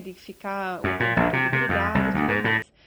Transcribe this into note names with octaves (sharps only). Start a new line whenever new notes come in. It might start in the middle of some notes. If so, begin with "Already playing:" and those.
F#2
A#2
A#1
C3
C3
F2
C2
D2
G#2
A2